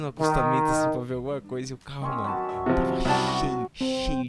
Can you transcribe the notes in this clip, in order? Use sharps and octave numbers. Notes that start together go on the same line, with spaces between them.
D#3
D#3 C4 C#4
F#3 B4 A5
E5
C3 F3
C2 F#3 G3 A5
F#4
C4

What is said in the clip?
no acostamento, assim, pra ver alguma coisa. E o carro, mano, tava cheio, cheio